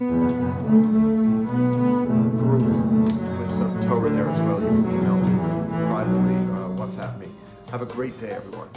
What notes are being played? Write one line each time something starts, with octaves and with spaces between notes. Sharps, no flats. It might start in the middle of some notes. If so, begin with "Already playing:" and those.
Already playing: B3
F#1 E2 B2
F#1 F#2
D2 A3
D2 A3
B1 A2
B1 B2 B3
D2 B3
F#1 E2 B2 A3
B1 B2 A3
F#1 E2 B2
D2 A3
F#1 F#2 F#3
D2
A1 A2 F#3
D2 D3
A1 A2 E3
F#1 E2 B2 A3
F#1 E2 B2 F#3
F#1 E2 B2
A1 A2 E3
A2 E3
A1
B1 B2 F#3